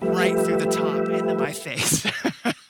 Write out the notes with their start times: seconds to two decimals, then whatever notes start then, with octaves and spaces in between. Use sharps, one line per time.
0.02 F3 G3 A3 G4 B4 E5